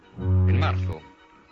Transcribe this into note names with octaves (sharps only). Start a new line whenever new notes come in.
F#2